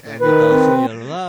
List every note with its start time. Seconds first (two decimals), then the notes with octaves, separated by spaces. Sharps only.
0.21 D#3 B4
0.50 C4